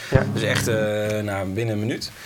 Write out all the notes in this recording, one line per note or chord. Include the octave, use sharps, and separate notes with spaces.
G#2 C#3 G3 G#3